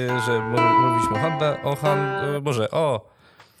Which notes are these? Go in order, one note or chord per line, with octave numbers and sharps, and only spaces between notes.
A2
E4
C4
G3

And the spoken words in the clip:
że mów- mówiliśmy o handla, o hand, yy, Boże, o,